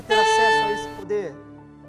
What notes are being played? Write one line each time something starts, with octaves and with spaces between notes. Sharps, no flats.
A4